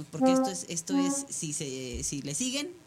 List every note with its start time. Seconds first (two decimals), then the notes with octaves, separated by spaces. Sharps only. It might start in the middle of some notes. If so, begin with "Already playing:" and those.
0.19 C4
0.90 C#4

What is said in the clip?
Porque esto es, esto es si se, si le siguen